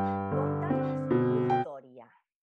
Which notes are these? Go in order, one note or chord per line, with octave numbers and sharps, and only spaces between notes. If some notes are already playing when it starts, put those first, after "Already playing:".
Already playing: G2 G5
D3
C4
B2
G5